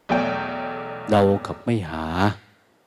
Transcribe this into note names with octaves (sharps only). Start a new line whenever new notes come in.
B1 E2 F#3 A3 D5 G5